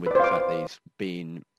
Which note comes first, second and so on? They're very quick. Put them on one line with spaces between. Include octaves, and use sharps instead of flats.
B4 D5 C5 F5 D6